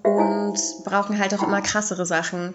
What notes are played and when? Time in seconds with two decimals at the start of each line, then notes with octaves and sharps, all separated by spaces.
0.05 F#4 G4 B4 C5 E5 F5
0.17 D#4 E4 C5 C#5 F5 G#5
1.38 D#4 E4 F#5 G5 B5 C#6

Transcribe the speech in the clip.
und brauchen halt auch immer krassere Sachen.